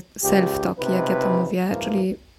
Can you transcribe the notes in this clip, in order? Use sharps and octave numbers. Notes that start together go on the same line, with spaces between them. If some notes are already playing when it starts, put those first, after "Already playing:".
C#2 G4
C#2 C3 D#4 B4
B1 G#2 E3 F3 A#3